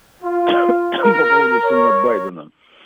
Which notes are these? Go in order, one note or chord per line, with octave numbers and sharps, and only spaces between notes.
F4
A#4
C#5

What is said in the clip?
э, по поводу сына Байдена.